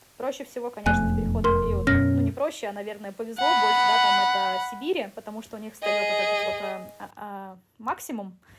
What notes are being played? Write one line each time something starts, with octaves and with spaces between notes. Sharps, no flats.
E1 F2 A3 G#5 F#6
A#4 C6
F#2 B2 C#4 F6 A#6
F#5 B5
G#4 D#5